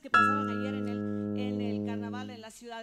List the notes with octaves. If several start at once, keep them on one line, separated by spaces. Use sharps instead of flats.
G#2 E6 F6 G#6